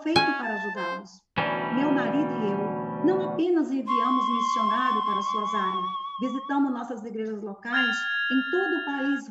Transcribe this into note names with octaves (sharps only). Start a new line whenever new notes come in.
C#4 G#5
A5
C5
D2 B2 E3 F#3 G3 C#4
C6 C#6
F6 G#6 A6 F7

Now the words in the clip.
feito para ajudá-los. Meu marido e eu não apenas enviamos missionário para suas áreas, Visitamos nossas igrejas locais em todo o país